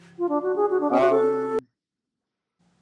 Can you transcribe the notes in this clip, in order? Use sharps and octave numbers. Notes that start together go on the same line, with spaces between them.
F4
D4
F#4
G#4
F#4
D4
C#4
F#4
A4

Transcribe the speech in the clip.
Um,